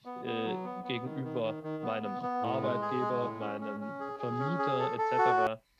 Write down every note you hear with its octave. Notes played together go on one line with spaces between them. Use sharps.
B3
B3
F#3
B3
B3
D#3
D#3
D#3
D#3
B3
B3
B3
A2
G#3
G#4
G#3
A2
C#4
C#4
C#4
G#4
G#4
C#4
G#4
A4
A4
F#4